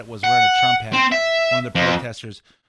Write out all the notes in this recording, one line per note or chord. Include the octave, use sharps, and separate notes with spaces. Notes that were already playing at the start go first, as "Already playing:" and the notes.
F#5
C4
E5
F2